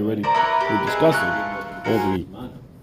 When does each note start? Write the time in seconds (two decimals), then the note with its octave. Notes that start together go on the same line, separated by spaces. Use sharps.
0.23 A#4 C5 D5 A#5
0.35 E4 A#4 B4 C#5
0.60 G4 B4
0.87 C4 D#4 G#4 B4
1.12 A3 F4 C#6 F#6
1.84 F#4 A#4 C5 G#5